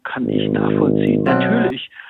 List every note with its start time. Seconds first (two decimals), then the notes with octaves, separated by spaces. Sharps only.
0.23 G#1
1.26 B1 C4 F#6